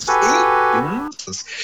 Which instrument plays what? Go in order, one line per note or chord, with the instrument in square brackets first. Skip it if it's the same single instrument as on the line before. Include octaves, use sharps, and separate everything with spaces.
[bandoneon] F#4 G4 A4 B4 G#5